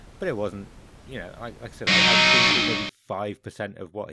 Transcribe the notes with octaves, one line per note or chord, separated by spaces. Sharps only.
F#3 D#4